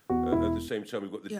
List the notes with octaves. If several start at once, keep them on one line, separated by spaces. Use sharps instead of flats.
E2 F#4
E1 E4